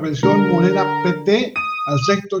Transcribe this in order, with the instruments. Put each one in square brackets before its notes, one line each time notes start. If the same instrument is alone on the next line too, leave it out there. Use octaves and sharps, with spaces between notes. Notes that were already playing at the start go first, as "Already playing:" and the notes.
[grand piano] D3 [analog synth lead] A#4
[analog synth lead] D#6 [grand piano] D#7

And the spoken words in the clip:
Coalición Morena PT al sexto